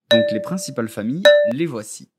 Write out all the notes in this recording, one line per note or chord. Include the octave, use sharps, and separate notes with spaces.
D5
D5